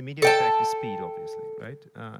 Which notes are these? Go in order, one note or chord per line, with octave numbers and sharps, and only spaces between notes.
A4 G5 A5